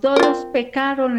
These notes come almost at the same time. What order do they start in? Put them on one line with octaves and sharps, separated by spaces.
A#4 F4 C4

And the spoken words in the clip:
todos pecaron,